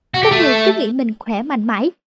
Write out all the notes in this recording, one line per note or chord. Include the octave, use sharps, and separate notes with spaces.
F#4
G4
A3